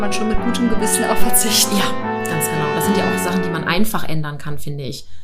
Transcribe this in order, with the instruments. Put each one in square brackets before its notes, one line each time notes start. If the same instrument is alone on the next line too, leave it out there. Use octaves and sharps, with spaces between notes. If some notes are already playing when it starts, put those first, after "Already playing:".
Already playing: [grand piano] A2 B3 [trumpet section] F#4
[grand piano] G3
[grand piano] F#2 [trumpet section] E4 G4
[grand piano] G1
[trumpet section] F#4 A4
[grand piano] F#3
[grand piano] G3 [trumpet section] B3
[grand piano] A2
[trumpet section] C4
[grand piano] B3
[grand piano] A2 [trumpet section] F#4 A4
[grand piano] B3
G3
F#2
A3
F#3
F#3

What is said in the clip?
man schon mit gutem Gewissen auch verzichten. Ja, ganz genau. Das sind ja auch Sachen, die man einfach ändern kann, finde ich